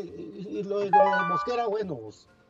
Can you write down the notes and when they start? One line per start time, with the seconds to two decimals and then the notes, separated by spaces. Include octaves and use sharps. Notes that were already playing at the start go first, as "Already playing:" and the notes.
0.93 G#5
1.00 D5
1.06 B5
1.13 F#6
1.19 D6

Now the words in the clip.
Y, y lo, lo de Mosquera, bueno, vos.